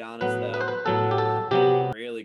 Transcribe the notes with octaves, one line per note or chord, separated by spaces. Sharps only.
A2 F#3 B3 B4
B4
C5
B4
A2 F#3 B3 A4
G4
A4
C3 F#3 B3 G4